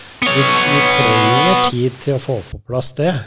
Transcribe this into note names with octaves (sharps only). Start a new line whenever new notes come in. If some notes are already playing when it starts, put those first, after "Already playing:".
B3 C#5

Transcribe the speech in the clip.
Vi, vi trenger tid til å få på plass det,